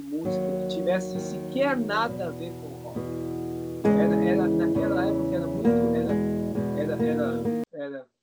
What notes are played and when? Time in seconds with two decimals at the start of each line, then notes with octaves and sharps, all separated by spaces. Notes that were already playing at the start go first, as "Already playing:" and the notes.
0.24 D#2 D#3 F#3
1.15 D#2 D#3
2.04 E2 B2
2.95 E2 B2
3.84 E2 C#3 E3 G#3
4.75 E2 C#3 E3
5.64 E2 B2 A#3
6.09 G#3
6.55 E2 B2 G#3
6.99 A#3
7.45 D#3 A#3